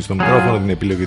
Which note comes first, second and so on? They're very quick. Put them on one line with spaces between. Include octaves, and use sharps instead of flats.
F#3 G#4 F4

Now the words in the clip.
στο μικρόφωνο, την επιλογή